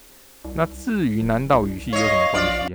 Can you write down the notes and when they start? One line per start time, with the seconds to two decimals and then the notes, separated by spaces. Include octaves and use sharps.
0.45 C2
1.21 D1
1.53 C2
1.93 C#5 D#5 F5
2.34 A#1 F4 D5